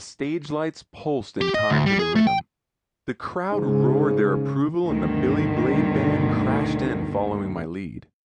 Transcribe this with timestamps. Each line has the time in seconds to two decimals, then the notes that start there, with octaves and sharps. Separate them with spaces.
1.41 G4
1.54 D#5
1.70 D2
1.86 G3
1.99 G#4
2.15 A3
2.27 G5
3.52 G#2 C#3
4.87 D2 G2 B2 D3 D#3